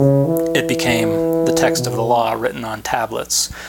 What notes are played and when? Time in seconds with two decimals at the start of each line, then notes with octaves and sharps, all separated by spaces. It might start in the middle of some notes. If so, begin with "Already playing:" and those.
Already playing: C#3
0.26 E3
1.77 B2